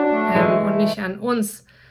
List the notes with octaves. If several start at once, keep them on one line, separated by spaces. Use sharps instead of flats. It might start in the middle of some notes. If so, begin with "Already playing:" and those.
Already playing: F#3 D4
A3
E3 G#3 A3
A3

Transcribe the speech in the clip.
ähm, und nicht an uns.